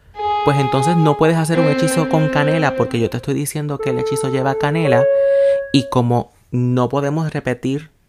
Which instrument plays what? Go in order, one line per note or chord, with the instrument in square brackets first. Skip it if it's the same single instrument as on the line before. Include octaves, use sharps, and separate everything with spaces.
[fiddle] G#4
C4
C4
[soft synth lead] A4
C#5